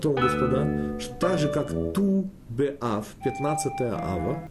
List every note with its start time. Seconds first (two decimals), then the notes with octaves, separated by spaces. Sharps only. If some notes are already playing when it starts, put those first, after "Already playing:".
0.17 D2 B3 E6
1.22 B1 D5
1.68 E2
3.21 G5
3.95 E3 F5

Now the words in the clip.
том, господа, что так же, как Ту Беав, 15 Ава,